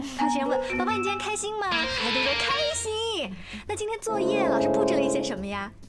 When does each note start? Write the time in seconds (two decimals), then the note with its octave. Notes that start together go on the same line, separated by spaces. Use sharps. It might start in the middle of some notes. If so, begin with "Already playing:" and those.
0.19 B3 G#5 A#5
0.46 B4 C5
0.70 B3 F#4 D7
0.87 E6 E7
1.07 G#5
1.72 A#3
1.84 C5
1.98 A4 B4
2.25 A#3
2.51 A#4
4.10 C#3 G#3 A3 C#4 E4 C5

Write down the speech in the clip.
他先问宝宝，你今天开心吗？孩子都说开心。那今天作业老师布置了一些什么呀？